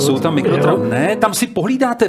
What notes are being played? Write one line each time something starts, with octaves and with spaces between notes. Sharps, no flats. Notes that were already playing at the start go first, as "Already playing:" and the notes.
Already playing: G#1 F#3 B3
G#2
F#3
B3
G#3
B3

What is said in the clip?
Jsou tam mikrotra... Ne, tam si pohlídáte.